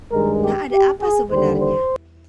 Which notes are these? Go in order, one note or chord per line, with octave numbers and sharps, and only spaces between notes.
G2 D#3 G#3 A#4
G4
G4
G#4
D#2 D3 G3 C5
C5